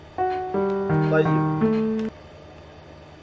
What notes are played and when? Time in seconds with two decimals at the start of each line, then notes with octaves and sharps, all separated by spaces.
0.18 F#4
0.54 G3
0.89 D#3
1.25 D#3
1.61 A3